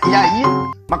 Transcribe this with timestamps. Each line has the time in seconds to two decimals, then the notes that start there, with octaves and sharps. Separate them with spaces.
0.02 C#3 F#3 C4 C6
0.23 A5
0.44 C#3 F#3 C4 C6